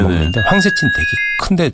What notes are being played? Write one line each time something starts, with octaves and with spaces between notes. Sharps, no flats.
F7
G#6
G#6
G#6
G#6
D#7
C7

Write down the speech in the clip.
네네. 먹는데 황새치는 되게 큰데